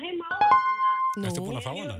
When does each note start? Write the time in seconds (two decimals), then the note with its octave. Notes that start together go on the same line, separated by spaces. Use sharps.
0.31 F#6
0.41 G#5
0.51 C6